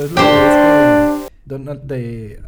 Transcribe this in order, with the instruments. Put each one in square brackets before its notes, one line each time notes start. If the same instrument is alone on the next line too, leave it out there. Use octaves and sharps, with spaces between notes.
[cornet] D4 [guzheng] G4 C5